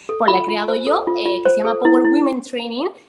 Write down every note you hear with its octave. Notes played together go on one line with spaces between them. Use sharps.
A4
F4 B5
F4
C5
A4
F4
F4
C5
A4
E4
E4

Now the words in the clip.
pues la he creado yo, eh, que se llama Power Women Training.